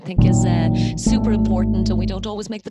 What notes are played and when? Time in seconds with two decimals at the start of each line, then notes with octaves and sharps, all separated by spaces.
0.18 A1 A#2 D#3 F#3
1.06 G#1 A3